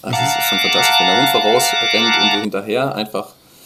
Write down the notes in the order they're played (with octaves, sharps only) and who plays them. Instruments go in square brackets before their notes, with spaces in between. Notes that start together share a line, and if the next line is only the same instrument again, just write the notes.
[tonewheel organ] F5 F#5 A5 A#5 D6